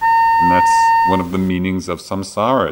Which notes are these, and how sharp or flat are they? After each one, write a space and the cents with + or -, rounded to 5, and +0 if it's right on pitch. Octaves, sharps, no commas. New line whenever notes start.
A#5 -35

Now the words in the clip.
And that's one of the meanings of samsara.